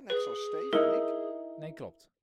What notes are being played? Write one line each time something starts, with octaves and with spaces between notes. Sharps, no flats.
G#4 B4
D#4 E4 A#4